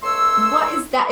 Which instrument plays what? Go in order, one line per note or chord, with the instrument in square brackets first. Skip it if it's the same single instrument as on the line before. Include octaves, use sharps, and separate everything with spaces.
[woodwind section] C#2 A3 C#5 C6 E6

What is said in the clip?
what is that?